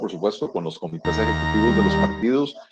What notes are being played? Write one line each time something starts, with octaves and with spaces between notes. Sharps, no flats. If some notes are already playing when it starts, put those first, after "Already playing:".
D#2 A#5
G3